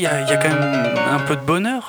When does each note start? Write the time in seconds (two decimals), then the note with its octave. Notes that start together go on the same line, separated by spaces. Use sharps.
0.05 C#3 E5
0.28 C#3 D#5
0.50 C#3 D5
0.62 F5
0.73 C#3 E5
0.84 D5
0.96 F#3 C#5
1.18 C#3